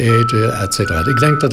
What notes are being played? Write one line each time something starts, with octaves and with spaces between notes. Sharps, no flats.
E6
F#6
E6
F#6
E6
D#6